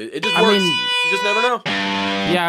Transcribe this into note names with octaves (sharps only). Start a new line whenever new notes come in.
B4
E2 G2